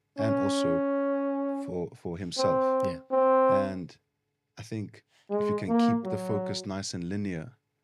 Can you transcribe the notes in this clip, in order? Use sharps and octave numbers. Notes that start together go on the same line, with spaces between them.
C#4
C4
C4
G#3
A#3
F#3